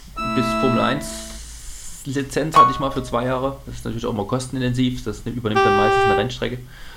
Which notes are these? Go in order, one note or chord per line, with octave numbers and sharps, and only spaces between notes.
A3 E4 E6
D#5 F#5 C#6
G4